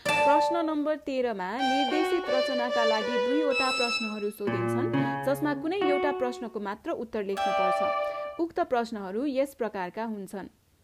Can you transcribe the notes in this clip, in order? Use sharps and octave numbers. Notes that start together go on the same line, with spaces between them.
D5 A5
G5
F#4
D5
D5
B4
E6
A#2
C#3
F#4
D5 E5 G5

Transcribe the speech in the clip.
प्रश्न नम्बर तेह्रमा निर्देशित रचनाका लागि दुईवटा प्रश्नहरू सोधिन्छन् जसमा कुनै एउटा प्रश्नको मात्र उत्तर लेख्नुपर्छ। उक्त प्रश्नहरू यस प्रकारका हुन्छन्।